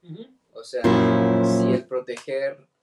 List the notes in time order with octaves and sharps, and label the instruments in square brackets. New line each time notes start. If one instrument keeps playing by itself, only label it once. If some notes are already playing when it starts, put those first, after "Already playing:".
[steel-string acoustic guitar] F#2 A#2 F3 F#3 C#4 E4